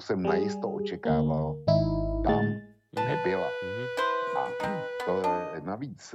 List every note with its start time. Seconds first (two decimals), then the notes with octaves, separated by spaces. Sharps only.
0.25 G3 G#4
1.05 D2 A#3
1.67 G#1 D#4 E4
2.29 A2 G#3 A6
2.97 B4 A5
3.97 E4 C5
4.60 C4 D#4
5.00 B3
5.24 D4 D#5